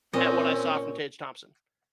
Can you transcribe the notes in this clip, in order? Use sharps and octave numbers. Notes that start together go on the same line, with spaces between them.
A#2 C4 C#4 D#5